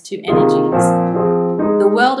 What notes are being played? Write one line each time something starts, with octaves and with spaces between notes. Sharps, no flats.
C3 D#3 A#3 F4 G#4
A#2 F3 C4
F3 C4 G#4
G#3 D#4 G#4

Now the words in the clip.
two energies, the world